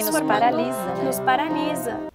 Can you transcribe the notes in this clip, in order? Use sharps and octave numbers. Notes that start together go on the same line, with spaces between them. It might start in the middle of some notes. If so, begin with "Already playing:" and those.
Already playing: D#4
D#3
C3
C3
C4
G3
C3
C3
D#4
F3
C3
D#4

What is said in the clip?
Que nos paralisa, que né? nos paralisa.